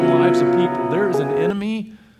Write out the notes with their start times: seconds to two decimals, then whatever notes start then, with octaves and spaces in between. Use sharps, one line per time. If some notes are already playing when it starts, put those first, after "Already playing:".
Already playing: C#3 F#3 B3 E4 F4
1.14 G#4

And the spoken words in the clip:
and lives of people, there is an enemy